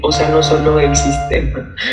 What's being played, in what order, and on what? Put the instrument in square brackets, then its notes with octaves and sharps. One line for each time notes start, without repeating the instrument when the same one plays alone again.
[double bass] D3 [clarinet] F5
[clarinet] F5